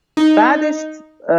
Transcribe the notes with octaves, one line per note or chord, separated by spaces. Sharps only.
D#4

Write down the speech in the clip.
بعدش